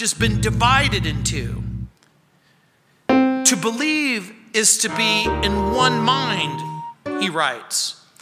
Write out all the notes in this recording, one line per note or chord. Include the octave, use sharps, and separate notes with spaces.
B1 A2
C4
E3 D#4 F5 A#5
D2 A#2 D#4 G4 A#4
D#3
D4 F#4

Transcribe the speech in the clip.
has been divided into. To believe is to be in one mind, he writes,